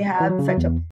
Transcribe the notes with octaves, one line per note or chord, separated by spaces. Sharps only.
E3
F#3
C#3
F#3
E2